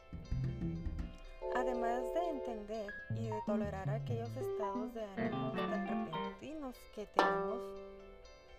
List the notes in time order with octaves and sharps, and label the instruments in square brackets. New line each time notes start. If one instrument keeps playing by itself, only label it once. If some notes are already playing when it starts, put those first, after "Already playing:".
[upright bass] D#2
C3
C#2
E2
D#2
D4
[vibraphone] F#4 A4 C5 D5 E5 A5
[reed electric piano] G#6
A2
A#5
A3
D#2
C#3
A2
G4
B5
B3
[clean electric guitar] G#2 B2 D3 F3 A3 A#3
D#2 C3 G4
F#3 A3 F#4 A4 D5
G3 F4
A3 F4 G4
G3 A#4 A#5 C6
[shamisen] G3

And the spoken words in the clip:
Además de entender y de tolerar aquellos estados de ánimos tan repentinos que tenemos